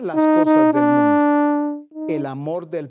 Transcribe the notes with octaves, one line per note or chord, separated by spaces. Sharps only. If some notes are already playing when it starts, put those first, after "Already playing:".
D#4
D#4
D4
D#4